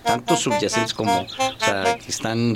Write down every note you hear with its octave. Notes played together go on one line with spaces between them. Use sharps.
A#3
A#3
D4
A3
A#3
C4
A3
A#3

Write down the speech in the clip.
tanto subyacentes como, o sea, que están,